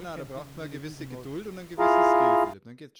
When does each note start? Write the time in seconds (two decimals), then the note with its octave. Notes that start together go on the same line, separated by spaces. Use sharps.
1.79 E4 F4 G#4 F5 A#5